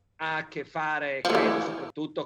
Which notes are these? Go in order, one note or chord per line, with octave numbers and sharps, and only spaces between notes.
F3
A3
E3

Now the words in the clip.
ha a che fare, credo, soprattutto